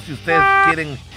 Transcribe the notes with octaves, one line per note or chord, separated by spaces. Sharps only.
G4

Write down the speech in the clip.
Si ustedes quieren